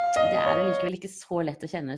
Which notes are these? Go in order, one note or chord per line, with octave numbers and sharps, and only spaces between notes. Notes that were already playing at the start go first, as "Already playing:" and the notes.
Already playing: F5
D#5
C#5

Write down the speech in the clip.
det er likevel ikke så lett å kjenne.